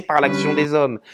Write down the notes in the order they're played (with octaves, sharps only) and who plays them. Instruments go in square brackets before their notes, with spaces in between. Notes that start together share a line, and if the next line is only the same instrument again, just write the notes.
[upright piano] D3 G3 C#4 [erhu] B4